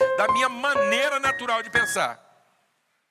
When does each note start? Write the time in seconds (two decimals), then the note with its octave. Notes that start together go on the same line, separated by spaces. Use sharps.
0.01 C5
0.29 C6
0.75 C#5
1.25 A#6
1.75 G#6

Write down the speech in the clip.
da minha maneira natural de pensar.